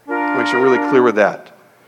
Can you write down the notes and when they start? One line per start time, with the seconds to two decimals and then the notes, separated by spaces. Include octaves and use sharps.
0.08 D4 F4 A#4
0.74 D4